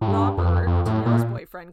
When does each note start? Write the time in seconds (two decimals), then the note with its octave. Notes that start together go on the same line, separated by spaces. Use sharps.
0.01 A2
0.08 G2
0.37 F2
0.67 F2
0.86 A2
1.06 A#2